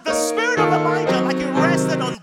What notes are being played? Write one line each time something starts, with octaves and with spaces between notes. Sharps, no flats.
A#3 D#4 A#4 C#5
D#3 A#3 F4 A4
F#3 C4 D#4
C3 D#3 F#3 C4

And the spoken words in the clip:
the spirit of Elijah, like it rested on